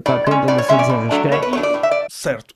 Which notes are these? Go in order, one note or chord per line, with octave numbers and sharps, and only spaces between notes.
A2 D5
G#3 C#4
A2 D5
C#5
G#3 C#4 E5
D5
B2
F#3 A3 D4
B2 C#5
B4
F#3 A3 D4 C#5
D5
A2
E5
D5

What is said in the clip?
Pá, pronto, anda-se a desenrascar. É, e... Certo.